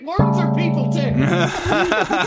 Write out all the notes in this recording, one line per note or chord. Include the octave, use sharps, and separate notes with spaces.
C#3 G3 A3